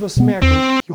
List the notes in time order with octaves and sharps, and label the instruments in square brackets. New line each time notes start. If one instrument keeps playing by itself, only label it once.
[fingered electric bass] B2 G3 B3
[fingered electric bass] E2 [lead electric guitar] C4